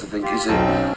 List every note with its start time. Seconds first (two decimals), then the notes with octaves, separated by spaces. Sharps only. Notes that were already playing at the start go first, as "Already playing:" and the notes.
0.22 F4 G4
0.49 B1 F#3 C4 E6 G6
0.67 C#4